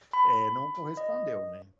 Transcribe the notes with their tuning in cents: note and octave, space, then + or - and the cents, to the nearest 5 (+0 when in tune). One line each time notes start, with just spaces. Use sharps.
B5 +20
D#5 -10